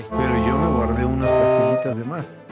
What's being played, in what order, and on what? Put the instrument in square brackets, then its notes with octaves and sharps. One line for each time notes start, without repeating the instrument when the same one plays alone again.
[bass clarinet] D2 [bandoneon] F3 A3
[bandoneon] C3 [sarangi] D#5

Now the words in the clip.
Pero yo me guardé unas pastillitas de más.